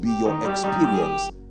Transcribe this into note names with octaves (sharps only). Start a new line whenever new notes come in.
G4
D#3 D#4
G3 G4
G3 D#4
G4
G#4
G4